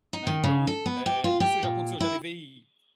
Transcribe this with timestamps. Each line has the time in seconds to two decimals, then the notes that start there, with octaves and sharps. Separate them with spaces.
0.13 D#4
0.27 D#3
0.44 C#3
0.67 A4
0.86 B3
1.06 G4
1.24 F4
1.40 G4
1.63 A#2
2.00 E4